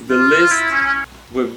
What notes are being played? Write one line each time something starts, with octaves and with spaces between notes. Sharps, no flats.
F4
F4
E4
C#4
C#4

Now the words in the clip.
the list with